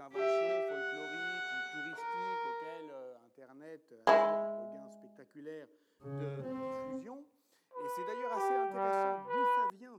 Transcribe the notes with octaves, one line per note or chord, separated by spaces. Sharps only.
G4 E5
F#5
A#4
G#3 E4
C#3
C4
B4
G4
G3
B4